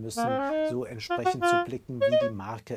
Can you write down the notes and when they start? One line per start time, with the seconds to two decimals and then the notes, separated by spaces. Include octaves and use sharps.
0.17 A#3
0.27 C4
0.39 C#4
0.50 D#4
1.10 F4
1.25 F#4
1.41 F4
2.02 C#5
2.12 D#5
2.21 C#5